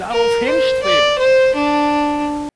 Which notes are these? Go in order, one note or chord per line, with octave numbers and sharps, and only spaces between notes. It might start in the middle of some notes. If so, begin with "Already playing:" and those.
A#4
C5
D5
C5
D4